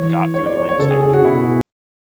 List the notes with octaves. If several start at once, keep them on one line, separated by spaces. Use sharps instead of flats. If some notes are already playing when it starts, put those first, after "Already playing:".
Already playing: E3 C#5
C#5
D5
C#5
C#5
C#3 A4
G#4
G#4
F#4
B2 E4
F#4